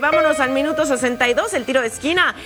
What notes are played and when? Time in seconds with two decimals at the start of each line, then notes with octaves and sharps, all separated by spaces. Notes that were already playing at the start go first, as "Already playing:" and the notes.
0.12 D#5 C#7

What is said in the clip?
Vámonos al minuto 62. El tiro de esquina.